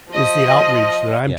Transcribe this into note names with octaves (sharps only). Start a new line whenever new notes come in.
F3 D#5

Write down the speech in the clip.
is the outreach that I'm yeah.